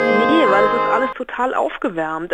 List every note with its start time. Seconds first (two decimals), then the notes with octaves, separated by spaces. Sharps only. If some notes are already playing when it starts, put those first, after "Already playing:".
Already playing: D#3 A#3 G#4 C5
0.44 D#3 G#3 C4 G#4 C5